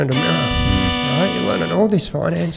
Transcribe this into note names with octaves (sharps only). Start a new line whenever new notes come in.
B3 D5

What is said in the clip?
at a mirror, Mm. right? You're learning all this finance